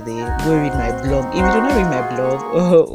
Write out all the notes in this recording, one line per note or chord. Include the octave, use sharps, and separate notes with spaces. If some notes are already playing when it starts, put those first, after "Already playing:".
Already playing: D#4
A#5
F#4 G#5
C4 C6
C4 C6
D#4 C#6
F#4 C6
C#6
C6
F4 C#6
G#4 C6
A#3 C#6
A#3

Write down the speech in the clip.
day. Go read my blog. If you do not read my blog, oh,